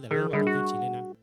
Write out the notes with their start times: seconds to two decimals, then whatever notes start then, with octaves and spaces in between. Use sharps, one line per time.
0.11 D#3 G#4 A#4
0.33 D3 G3 D4 G#4
0.47 F#4